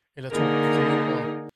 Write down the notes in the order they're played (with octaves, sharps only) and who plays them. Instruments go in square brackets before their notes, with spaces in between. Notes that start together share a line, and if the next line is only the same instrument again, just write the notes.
[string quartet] D3 A#3 D#4 G#4 A#4